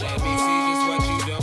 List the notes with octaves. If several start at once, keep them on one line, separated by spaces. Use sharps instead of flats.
C#4 C#6